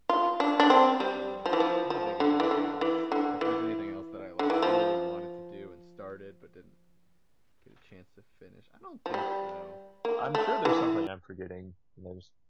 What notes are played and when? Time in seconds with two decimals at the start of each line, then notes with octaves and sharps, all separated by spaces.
0.09 F4
0.40 D4
0.60 D4
0.70 C4
1.00 G3
1.46 F3
1.53 E3
1.60 F3
1.90 F3
2.20 D3
2.40 E3
2.51 D3
2.81 E3
3.12 D3
3.41 E3
4.39 D3
4.50 E3
4.63 F3
9.06 F3
9.14 G3
10.05 A#3
10.35 A3
10.65 E3